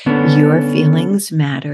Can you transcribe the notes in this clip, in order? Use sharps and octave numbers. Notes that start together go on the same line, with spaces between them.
D3 B3 C#4 D4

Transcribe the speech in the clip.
Your feelings matter.